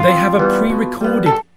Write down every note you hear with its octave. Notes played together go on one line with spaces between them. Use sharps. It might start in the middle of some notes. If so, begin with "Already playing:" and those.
Already playing: F4
F2
E3 G3 B3
B2
G3 B3
A4